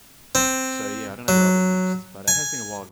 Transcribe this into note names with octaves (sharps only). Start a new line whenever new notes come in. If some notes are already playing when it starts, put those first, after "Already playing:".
C4
F#3
G#5